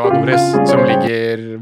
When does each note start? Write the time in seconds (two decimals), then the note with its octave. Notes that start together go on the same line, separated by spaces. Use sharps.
0.04 G4
0.10 C#3 F4
0.32 F4
0.53 G3 C#4 F4 G#4
0.69 C#5
0.75 G#4 C5
0.90 G5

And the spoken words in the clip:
jo Adoris, som ligger